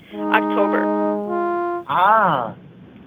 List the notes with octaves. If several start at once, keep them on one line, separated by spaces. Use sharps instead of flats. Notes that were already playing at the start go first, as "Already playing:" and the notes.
G#3 D#4
F4